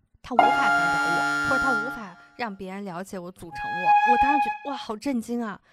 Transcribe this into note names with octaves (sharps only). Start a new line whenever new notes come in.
D3 F5 G#5 F6
G#5